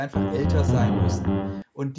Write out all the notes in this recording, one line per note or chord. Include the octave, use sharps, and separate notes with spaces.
G2
F2
B2
G#2
G2
F2
G2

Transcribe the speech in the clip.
einfach älter sein müssen. Und